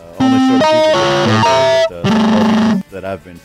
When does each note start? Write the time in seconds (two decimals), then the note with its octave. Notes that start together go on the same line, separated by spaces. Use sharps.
0.21 C4
0.61 D#5 A#5
0.94 F4 C#5
1.25 A2
1.43 E5 A#5
2.05 G3 A3